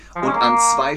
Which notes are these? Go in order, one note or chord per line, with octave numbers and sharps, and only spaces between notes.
F3
G#3
C#4
A#3